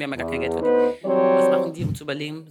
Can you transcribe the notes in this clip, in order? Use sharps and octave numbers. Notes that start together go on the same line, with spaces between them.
E2
D2 B3 D#4 B4 C5
E3 F#3 G3 C4 C5 C#5